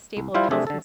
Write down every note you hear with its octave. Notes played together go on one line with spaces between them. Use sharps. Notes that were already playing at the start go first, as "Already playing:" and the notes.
C2
G3 E4 F4 C5 F5
C3 A3 D4 G#4 E5
D3 A4